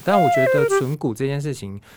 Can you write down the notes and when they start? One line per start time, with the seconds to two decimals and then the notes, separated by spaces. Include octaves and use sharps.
0.12 F5
0.34 E5
0.46 C5
0.58 A#4
0.69 G4